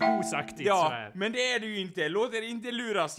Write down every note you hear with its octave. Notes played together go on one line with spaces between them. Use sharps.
A3 E4 E5 F#5 G5